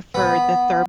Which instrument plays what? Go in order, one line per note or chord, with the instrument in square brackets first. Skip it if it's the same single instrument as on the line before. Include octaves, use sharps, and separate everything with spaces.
[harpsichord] B3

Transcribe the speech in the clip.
for the third